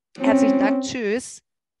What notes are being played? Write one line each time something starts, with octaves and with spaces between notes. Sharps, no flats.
C4 C#4